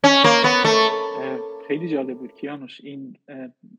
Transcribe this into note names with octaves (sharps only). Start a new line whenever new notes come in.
C#4
A#3
B3
A3